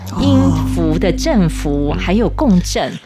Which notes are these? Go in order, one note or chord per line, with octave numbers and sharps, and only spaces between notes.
G1 C4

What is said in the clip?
音符的振幅，还有共振。